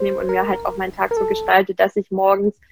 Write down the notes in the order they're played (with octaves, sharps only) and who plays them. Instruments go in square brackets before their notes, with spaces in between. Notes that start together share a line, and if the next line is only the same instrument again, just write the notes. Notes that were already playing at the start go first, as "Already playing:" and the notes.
Already playing: [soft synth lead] C5
A#4
A#4
A4